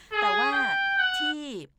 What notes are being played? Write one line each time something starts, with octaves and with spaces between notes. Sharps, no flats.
G#4
G5
F#5